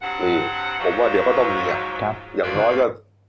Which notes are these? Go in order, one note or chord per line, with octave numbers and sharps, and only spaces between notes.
G2 F#3 C4 F#5
G#2 F3 F#3
D2 G2 D4 F4 B4 C5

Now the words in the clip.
นี่ผมว่าเดี๋ยวก็ต้องมีอะครับอย่างน้อยก็